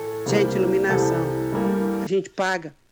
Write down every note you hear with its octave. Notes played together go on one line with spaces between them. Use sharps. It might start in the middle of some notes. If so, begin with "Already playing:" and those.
Already playing: A2 E3 A3 A4
C2 C3 E3 G3 A#3
C2 C3 E3 G3 A4
G2 E3 G3 A#3